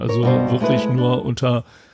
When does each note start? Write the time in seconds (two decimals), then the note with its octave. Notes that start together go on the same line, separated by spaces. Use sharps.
0.09 A#4 C#5
0.23 G2 B2 C5
0.61 G#3 A3 E4 B4
0.98 D4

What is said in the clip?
Also wirklich nur unter